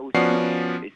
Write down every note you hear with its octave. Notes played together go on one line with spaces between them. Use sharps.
F3 B3 C#4 F#4 D5 C7